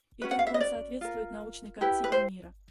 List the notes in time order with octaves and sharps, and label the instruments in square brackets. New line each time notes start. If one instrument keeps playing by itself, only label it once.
[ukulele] C#4 F#4 B4
F#5
F5
E5
D#5
D5
F4 A#4
E4 G4 B4
B4
C5